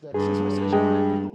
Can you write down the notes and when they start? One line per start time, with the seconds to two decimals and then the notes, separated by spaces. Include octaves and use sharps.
0.14 G2 G#4
0.73 G#3 G5